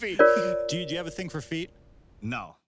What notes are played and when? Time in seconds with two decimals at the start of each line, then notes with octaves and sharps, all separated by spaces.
0.19 F4 A#4 C#5 D5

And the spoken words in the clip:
be. Do you, do you have a thing for feet? No.